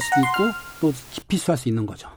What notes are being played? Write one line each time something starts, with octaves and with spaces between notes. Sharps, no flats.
A#5
F#5
C6
F6